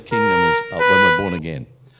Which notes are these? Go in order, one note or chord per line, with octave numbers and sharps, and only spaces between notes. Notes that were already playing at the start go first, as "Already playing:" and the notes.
A#4
B4